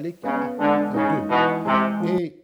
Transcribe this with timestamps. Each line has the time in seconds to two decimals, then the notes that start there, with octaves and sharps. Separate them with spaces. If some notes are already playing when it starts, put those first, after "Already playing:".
0.23 C#3 B3
0.59 D3 G#3
0.94 C#3 D#4
1.29 B2 E3
1.65 C3 G#3
2.00 F3